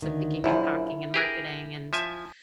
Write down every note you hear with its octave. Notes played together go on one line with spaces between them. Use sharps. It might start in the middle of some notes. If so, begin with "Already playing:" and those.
D2 D#3
A#1 F#2 E4
G4 G#4 A#4
F3 E5 G#5